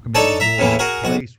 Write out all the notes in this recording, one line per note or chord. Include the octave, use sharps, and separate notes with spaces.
D4 D#4 A4 C#5 D5 A5
E5 A#5
A2 C#3 E3 A#3
F#4 G#4 A#4
B1 F#4